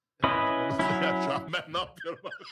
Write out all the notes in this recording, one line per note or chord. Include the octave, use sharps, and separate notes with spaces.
C#4 E4 B4 D#5
F#3 C#4 E4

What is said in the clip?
Evet. hani onu ya şu an ben ne yapıyorum?